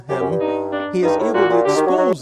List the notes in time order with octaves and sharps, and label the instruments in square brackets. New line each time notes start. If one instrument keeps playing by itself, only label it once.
[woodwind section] F#2 [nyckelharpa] G4
[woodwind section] F#2
G2
[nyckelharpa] D#4
D4
[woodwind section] G2 [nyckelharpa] D#4
[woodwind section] A2
[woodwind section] A#2 [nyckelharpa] F#4
[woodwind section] A#2
[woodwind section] D3 [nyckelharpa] G4
[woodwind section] D#3
F#3
F#3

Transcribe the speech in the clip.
him, he is able to expose